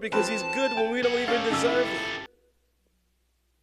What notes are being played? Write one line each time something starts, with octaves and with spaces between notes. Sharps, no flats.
F3 C4 B4 A5
G5
G#4 F#5
C#4 G4 A4 F5
F2 C#3 E6
E4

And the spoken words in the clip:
because He's good when we don't even deserve it.